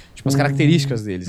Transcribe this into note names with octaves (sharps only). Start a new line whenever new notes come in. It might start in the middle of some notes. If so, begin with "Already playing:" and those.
C#3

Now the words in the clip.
Tipo, as características deles.